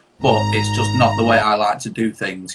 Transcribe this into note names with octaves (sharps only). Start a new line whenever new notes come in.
G#1 A#5